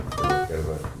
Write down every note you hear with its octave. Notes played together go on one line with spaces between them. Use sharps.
D#5
D5
F4
F#4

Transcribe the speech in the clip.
Foi uma perda,